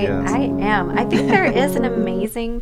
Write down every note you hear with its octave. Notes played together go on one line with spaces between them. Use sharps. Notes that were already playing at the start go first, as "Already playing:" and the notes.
Already playing: G#3
C#3
F#2
F#2
C#3
G#3
C#3
C#3
F#3
A#3
F#3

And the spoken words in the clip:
yes. I am. I think there is an amazing